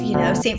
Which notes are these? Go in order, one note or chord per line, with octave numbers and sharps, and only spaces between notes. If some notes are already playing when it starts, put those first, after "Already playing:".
Already playing: B2 B3 F4
D2 D3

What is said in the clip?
You know, St.